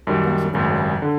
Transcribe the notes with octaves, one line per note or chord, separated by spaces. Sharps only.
F#2 D#3 G3
G#1 F#2 C#3
D3